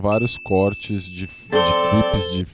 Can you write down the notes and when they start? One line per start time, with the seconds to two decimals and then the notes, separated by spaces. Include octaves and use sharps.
0.12 E7
1.52 C4 A4 C5 D5 A6 G7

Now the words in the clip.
vários cortes de, de clipes de